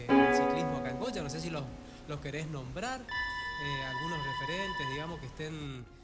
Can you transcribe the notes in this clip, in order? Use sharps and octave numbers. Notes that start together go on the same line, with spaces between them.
B3 C#4 G#4
B5 A6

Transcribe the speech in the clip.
del ciclismo acá en Goya. No sé si los, los querés nombrar, eh, algunos referentes, digamos, que estén